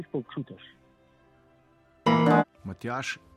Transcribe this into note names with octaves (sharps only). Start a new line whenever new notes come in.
E3 A#3 B5
D3 G#3